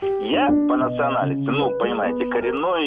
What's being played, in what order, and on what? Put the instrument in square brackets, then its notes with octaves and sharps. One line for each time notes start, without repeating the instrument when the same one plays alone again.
[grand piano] G4
D4
D4
B2
C#3
B4
G#3
B3
A#4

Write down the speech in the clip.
Я по национальности, ну, понимаете, коренной